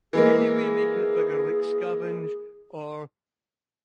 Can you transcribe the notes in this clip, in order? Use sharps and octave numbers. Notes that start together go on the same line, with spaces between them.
E3 G#3 A#3 G#4